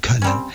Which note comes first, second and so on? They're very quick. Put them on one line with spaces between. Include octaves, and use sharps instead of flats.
C#4 G3 C4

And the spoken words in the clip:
können,